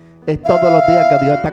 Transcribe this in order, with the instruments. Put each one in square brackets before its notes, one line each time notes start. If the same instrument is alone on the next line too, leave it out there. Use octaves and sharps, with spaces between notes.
[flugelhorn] E5 [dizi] F5